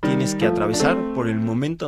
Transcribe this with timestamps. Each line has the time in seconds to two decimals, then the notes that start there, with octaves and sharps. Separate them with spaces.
0.03 D#3 G3
0.41 F3 A3
0.73 D4
0.80 A3 C4